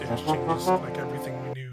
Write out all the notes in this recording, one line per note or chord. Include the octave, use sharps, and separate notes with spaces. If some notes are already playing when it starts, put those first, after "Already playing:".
Already playing: F2 D3 F3
A#2
D#3
E3
F#3